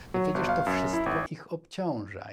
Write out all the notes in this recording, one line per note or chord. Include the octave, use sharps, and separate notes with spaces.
F#3
G1
F5
F#2
E4
G#1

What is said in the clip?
no przecież to wszystko ich obciąża.